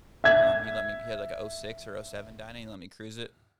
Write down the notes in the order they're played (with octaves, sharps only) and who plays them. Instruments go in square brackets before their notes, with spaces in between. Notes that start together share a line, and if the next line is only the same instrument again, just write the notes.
[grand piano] E5 G#6